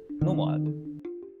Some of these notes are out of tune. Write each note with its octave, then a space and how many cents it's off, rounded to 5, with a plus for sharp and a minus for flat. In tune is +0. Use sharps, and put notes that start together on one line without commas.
D#3 -35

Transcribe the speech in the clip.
のもある。